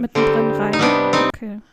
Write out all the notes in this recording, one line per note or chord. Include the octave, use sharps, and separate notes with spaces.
D3 G3 C4
D#4
C3 G3 B3 D4
C4 D#4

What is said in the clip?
mittendrin rein. Okay.